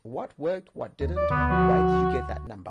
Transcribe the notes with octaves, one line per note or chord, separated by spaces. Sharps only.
D#2
D5
D2 B3
F3 F#4